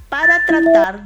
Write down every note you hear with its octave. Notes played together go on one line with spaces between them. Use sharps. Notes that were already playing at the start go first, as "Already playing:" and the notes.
A6
E4
E5